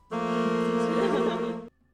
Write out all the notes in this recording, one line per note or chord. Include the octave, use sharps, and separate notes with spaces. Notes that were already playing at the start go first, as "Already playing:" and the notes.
F3 A3 A#3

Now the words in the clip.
10年選手。